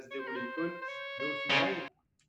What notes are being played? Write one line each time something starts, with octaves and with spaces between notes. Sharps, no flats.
C#5
C5
A#4
C5
C5
C5
C#5
C#5
C#3 C5